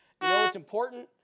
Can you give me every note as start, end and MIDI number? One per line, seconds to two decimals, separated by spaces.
0.22 0.48 66